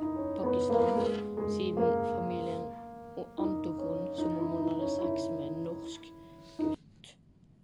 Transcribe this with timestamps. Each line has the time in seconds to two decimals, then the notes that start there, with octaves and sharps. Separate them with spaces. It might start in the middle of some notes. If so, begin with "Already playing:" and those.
Already playing: D#4 E4
0.16 C#4
0.43 B3
0.70 A#3
0.97 G#3
1.37 G#3
1.77 A#3
3.38 D#4
3.78 C#4
4.18 D#4
4.39 E4
4.59 D#4
4.79 C#4
4.99 E4
6.59 D#4